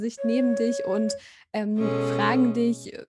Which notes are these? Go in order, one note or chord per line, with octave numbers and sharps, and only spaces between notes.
C#5
B2 G#3 C#4 A4